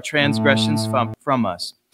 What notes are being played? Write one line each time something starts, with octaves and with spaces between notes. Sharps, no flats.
A2 A3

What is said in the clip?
transgressions from, from us.